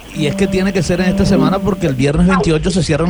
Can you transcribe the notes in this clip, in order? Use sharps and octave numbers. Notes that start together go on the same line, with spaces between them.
G3
G3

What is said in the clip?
y es que tiene que ser en esta semana porque el viernes 28 se cierran